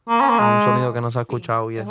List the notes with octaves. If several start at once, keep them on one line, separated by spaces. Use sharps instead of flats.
A#3
C#4
A#3
G#3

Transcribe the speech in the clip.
Es un sonido que no se ha Sí, escuchado y es eso.